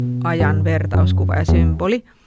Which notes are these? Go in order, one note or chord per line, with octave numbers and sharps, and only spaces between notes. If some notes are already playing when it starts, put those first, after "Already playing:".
Already playing: B2
G2
F#2
E2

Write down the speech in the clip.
ajan vertauskuva ja symboli,